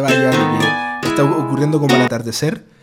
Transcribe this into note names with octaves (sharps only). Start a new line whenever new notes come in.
C4 A4 C5
D#3 B3 D#4
D5 G#5
G#3 E4
G#3 B3 F#4 A#5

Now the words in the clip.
vaya, de que está ocurriendo como al atardecer.